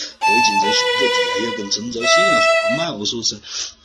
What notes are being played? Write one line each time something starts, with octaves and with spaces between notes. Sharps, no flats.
A5
B4
E5